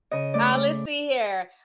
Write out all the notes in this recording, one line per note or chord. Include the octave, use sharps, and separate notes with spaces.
C#3 D#5
A3 D5
A3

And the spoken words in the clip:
Uh, let's see here.